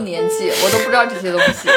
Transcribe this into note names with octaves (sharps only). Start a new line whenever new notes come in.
A4
C5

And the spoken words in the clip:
年纪，我都不知道这些东西。